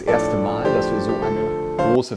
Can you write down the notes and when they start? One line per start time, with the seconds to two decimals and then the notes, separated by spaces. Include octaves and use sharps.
0.07 A2 F3 D4 A4 D5
0.65 A2 F3 D4 G4 C5
1.09 G4
1.22 D3 F3 A3 A4
1.78 D3 F3 A3 C5 F5